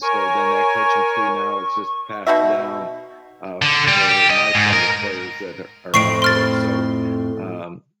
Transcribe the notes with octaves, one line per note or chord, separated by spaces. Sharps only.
A#4 C#5 G#5 C#6
B2 D#4 F#4 E5
D3
G3
G4
D#5
G#2
A#4
F2 A2 C4 C#6 C7 D7
C6 F6 A6